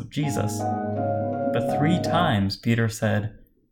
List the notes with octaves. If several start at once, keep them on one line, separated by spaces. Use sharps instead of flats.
G#2 F5 G#5
A#3
D#5 F#5
G#2
C#3 C#5 F5
B3
C#5 F5
C#3
G#2 D#5 F#5
A#3
D#5 F#5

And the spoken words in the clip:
of Jesus. But three times Peter said,